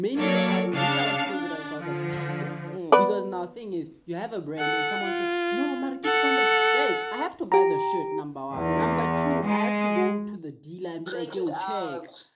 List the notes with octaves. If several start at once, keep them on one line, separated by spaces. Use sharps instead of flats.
F#3 A#3 A4 C#5 D5
C#3 D4 F5 A5 F6 C#7
D4
D3 F3
B3 B4 D5
A4 F#5
F4
A4 F#5
G4 A#5
E2
G#3